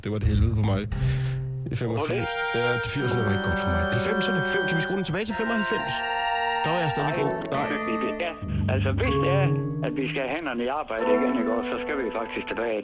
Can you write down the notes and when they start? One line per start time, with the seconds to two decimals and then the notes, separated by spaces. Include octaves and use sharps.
0.23 D#2 G#2
0.92 C3
2.14 A#4 F5 G5
2.97 F#3 G3 G6
5.30 F4 C5 E5 A#5
5.79 A#3 F5 G5 A5
7.09 F#2 E3 A3 A4
7.54 A3 D4 D#5
8.42 D2 G2
9.03 C#3 C#6 G#6
9.43 D#3 D4
10.99 A3 B3 A4